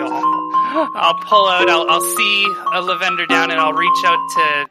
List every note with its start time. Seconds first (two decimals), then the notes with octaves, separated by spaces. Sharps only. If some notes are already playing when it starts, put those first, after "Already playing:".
Already playing: D#4 F#4 B4
0.11 A#5
0.23 C6
0.33 B5
0.54 C6
0.75 C#6
1.03 C#6
1.32 C6
1.60 F4 A#4 C#5 B5
1.88 C#6
2.17 D#6
2.45 D#6
2.66 C#6
2.87 D#6
3.08 E6
3.29 C#4 F#4 B4 D#6
3.58 C#6
3.77 C#6
3.87 C6
4.05 C6
4.15 B5
4.36 C6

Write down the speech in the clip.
awful. I'll pull out. I'll, I'll see a lavender down, and I'll reach out to